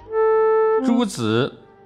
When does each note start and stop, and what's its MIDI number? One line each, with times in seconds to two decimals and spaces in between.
0.09 0.79 69
0.81 0.98 60